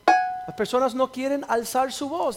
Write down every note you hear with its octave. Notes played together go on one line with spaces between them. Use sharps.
F#5 G#5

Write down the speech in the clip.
las personas no quieren alzar su voz.